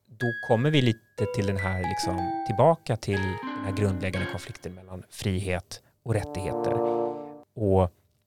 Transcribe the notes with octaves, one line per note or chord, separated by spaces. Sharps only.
G#6
B4
B6
G#5
E4
G5
G#4 A#4
C4 D4
C#4 F4 C5 C#5
D3
A#2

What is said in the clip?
då kommer vi lite till den här, liksom, tillbaka till den här grundläggande konflikten mellan frihet och rättigheter. Och